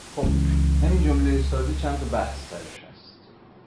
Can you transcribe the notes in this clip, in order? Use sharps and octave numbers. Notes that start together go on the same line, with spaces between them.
C#2 E3